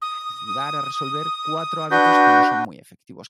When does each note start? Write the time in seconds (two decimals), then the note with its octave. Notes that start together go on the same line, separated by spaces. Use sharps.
0.02 D#6
1.91 D4 F#4 B4 G6